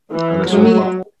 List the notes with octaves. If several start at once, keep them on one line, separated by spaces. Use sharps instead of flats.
E3
F#3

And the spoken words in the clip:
علشان